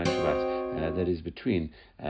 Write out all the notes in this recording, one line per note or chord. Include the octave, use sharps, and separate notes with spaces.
C4 F#4 C5 C#5 D#5 G5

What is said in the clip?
that is between